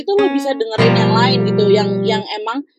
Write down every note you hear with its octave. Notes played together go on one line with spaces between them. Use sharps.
C#4
B2 F3 G3 A#3 G4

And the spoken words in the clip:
itu lo bisa dengerin yang lain gitu yang yang emang